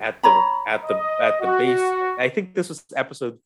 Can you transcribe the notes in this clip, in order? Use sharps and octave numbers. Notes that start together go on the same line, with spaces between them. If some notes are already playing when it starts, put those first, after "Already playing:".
C#5 A#5 B5
D#5
F#4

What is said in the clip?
at the at the at the base i think this was episode